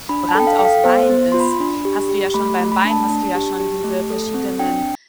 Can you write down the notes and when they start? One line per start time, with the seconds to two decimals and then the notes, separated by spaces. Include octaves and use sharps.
0.09 D4 B5
0.29 A5
0.35 A4 G5
0.47 F5
0.59 A4 G5
0.65 F5
0.84 B3 C5
1.03 C5
1.10 B3
1.32 F4 C6
1.40 B5
1.60 D4
1.85 G4
2.09 G4
2.34 A3 B5
2.60 A3
2.72 B5
2.85 D4
2.91 A5
3.09 D4
3.35 G4
3.60 G4
3.84 A3
4.10 A4
4.34 C4
4.59 D4 G5